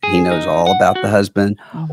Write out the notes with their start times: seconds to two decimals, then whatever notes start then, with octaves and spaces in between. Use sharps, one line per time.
0.03 G#4
0.31 D#4
0.67 F#5
0.95 F#4